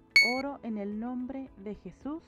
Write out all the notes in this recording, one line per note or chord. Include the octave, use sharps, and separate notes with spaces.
C#7